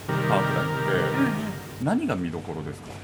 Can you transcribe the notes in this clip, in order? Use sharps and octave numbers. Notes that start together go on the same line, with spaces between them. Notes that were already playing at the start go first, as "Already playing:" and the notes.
C3 D#3 G3 A#4
C3 D#3 G3